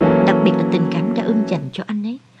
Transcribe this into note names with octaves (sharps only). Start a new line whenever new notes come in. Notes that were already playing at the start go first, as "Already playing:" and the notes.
E3 F#3 A#3 C#4 A4